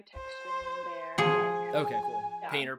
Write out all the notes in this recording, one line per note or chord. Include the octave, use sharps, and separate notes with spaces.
C5
F3 G#4 G#5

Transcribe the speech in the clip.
texturing in there and like. Okay, cool. Yeah. Painter